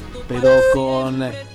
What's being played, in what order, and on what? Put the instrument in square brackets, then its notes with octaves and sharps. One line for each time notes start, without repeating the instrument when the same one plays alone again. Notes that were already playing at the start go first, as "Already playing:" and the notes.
[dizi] C5